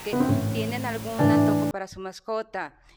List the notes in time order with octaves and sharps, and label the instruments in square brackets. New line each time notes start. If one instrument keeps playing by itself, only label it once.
[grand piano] B3
C4
A2 E3 C#4
A2 E3 D4